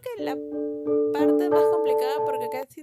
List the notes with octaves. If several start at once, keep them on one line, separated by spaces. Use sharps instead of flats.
D4 A4 D5
D4 A4 D5
D4 A4 D5
D4 A4 D5
A4 D5 A5
A4 D5 A5
A4 D5 A5